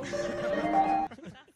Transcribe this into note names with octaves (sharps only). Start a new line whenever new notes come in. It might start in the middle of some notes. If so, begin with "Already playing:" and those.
Already playing: G3 D4 F4
D5
D#5
D5
G#3 D#4 D#5
F5
G5
G#5